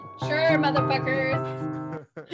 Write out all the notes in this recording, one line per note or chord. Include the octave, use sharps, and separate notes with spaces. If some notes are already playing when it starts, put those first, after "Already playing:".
Already playing: C#6
C3
D#3
C3 D#6
D#3
C3 E6
D#3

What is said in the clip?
sure motherfuckers